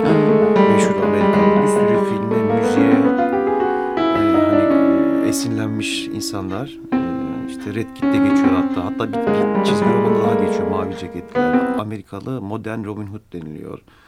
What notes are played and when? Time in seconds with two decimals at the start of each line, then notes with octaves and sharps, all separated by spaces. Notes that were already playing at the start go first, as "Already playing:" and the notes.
Already playing: A3 A#3
0.09 G#3
0.29 A3
0.42 G#3
0.56 G3
0.84 G3
1.02 G#3
1.21 G3
1.34 G#3
1.39 G3
1.57 G#3
1.76 G#3
1.94 G3
2.31 A3
2.50 A#3
2.63 B3
2.76 C#4
2.91 C4
3.04 B3
3.18 F4
3.33 G4
3.47 G#4
3.60 F#4
3.97 E4
4.15 E4
4.34 D#4
4.53 D4
4.70 C#4
6.92 C4
8.02 C#4
8.16 C#4
8.30 C#4
8.44 C4
9.13 A#3
9.27 G#3
9.41 G#3
9.55 G3
9.68 G#3
9.81 G3
9.87 G#3
10.05 A3
10.24 A#3
11.35 B3
11.53 C4